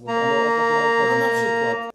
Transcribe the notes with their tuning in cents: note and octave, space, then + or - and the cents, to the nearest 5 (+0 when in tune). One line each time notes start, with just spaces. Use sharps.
A#3 -15 A#5 +0